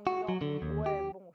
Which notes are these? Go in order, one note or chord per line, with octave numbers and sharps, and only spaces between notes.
F#4
F#3
D3
D#2
G4